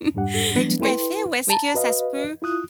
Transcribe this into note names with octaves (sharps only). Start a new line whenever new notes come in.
F2 G#2 G3 D4 G4 F#5
E3 F#3 G3 A3 B3 D4
E4 A4 B4 G5 C6
A5 A#5
F#4 B4 D#5 F5
E4 F4 D#6 F#6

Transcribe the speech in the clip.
Bien, tout à fait. Ou est-ce que ça se peut